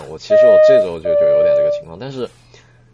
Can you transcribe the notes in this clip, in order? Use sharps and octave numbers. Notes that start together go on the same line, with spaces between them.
D#5
D5